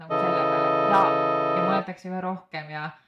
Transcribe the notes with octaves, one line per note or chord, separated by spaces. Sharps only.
C#3 E3 A4 D#5